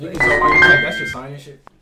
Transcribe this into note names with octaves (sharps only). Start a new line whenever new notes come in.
B6
A#6
C6
C7
G6